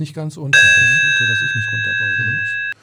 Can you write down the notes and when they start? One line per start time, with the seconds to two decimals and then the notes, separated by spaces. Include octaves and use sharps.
0.53 G6 G#6 E7